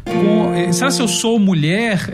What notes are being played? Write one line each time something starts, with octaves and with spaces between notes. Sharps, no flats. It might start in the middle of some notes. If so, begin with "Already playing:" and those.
F3 A3 A#3 F4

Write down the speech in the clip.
com. é, será se eu sou mulher?